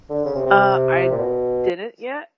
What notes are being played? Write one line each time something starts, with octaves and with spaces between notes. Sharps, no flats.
D3
C#3
C3
C3
A#2
B2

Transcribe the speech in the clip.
Uh, I didn't yet.